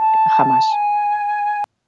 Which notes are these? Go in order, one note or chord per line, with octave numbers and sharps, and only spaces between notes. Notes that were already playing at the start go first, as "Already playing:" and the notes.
Already playing: A5
G#5